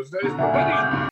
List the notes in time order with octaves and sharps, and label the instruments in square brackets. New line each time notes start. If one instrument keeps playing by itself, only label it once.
[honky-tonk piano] B2 D3 A#5
[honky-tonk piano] G1 A#2 D4 [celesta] E5 F#5 G#5
[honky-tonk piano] C#2 B2
[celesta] D6 G6
[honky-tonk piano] C#2 G2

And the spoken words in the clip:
uzreiz to darīt.